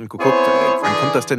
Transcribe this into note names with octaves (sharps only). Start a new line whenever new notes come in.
B3 C4 E4 G#4 C5 C#5
D3 E3 D4 G#4